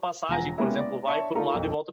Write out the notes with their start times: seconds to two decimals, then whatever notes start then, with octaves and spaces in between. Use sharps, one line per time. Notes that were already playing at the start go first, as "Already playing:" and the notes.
0.29 E1 F3 F#5 G#5 A#5 A#6
0.58 G#3 A#3 B3 C#4 E4 G4
0.79 D5
1.06 D4 C#5 E5 A5 C#6
1.35 A3 D#4 F4 A4 A#4
1.54 B1 F2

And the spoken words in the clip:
passagem, por exemplo, vai por um lado e volta